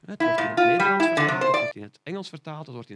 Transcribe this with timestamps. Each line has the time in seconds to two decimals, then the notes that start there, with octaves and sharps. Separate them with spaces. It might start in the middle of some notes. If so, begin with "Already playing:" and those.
0.20 E4
0.38 A#2
0.57 F4
0.80 G3
1.00 E4
1.17 D3
1.28 C3
1.41 C5
1.54 D5